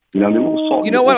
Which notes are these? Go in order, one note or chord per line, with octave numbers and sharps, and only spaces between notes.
D#4